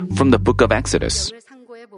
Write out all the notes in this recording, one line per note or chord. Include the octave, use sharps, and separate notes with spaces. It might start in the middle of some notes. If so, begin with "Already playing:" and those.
Already playing: F3 F#3
G2
G1
G1
G1
G1
C#2